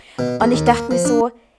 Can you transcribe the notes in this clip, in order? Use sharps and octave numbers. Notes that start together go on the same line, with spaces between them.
B2
E2
D#2
A#3
F3
D4